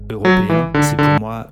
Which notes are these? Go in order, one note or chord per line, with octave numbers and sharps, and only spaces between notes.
F#3
E3
D3
D3